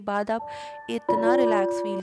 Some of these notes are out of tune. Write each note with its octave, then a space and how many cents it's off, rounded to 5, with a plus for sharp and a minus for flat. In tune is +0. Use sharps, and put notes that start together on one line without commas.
F4 +0 D5 -30 B5 -35